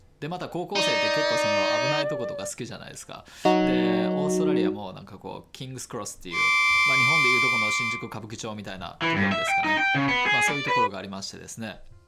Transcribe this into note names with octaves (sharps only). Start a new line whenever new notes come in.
D#4 D5
F#3 D#4 F#4
C6 D6
E3
G2
E5
G5
D#4
G5
C#3
B3
G#4
D5
B4